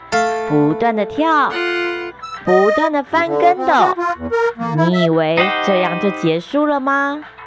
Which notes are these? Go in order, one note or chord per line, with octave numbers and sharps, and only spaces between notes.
A3 F5 A5
F4 F#5
E6
D#5
G2
D3
C4
F#4
F4
E2
A#4
A#3
E4
E5
D#4 G4 C5 F#5 G5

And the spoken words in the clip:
不断的跳，不断的翻跟斗。你以为这样就结束了吗？